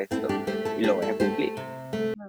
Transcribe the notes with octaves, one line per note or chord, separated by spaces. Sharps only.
A3 C4 E4
D4 G4
A3 G4 C5
E4 A4
A3 D4 G4
E4 A4
A3 G4 C5
C3
A3